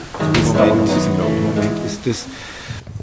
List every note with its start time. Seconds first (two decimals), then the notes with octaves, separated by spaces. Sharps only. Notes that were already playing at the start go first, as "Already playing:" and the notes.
0.19 F#2 D#3 G#3
0.54 F#2 C#3 G#3 B3 E4
0.88 F#2 D#3 F#3 B3 D#4
1.22 C#3 E3 A3
1.56 G#2 E3 G#3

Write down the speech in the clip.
so im Moment, dauert noch ein bisschen, glaube ich, Im ja. Moment ist das,